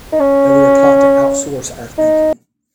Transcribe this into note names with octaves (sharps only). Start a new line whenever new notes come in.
D#4
C#4
D#4